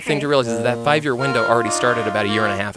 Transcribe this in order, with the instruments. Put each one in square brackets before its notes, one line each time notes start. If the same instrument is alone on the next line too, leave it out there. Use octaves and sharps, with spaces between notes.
[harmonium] A#2
[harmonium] F4 [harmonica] A#4 F6
[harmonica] D4 D#4
A#3